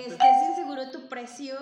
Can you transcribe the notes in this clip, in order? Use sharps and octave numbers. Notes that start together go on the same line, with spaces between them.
F#5 G5